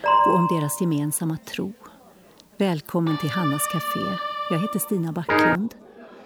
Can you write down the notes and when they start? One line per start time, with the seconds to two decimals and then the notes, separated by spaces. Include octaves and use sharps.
0.04 D5 A#5 C6
3.07 D5
5.29 D#4 G#4 A#4